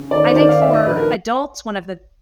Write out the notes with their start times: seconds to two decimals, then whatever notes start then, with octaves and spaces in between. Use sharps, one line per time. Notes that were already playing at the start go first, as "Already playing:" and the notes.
Already playing: C#3
0.11 D#2 D5
0.24 C5
0.30 D#3
0.36 D5
0.49 D#3 F5
0.61 E5
0.68 D#3
0.73 D#5
0.86 A#1 B4
0.97 A#4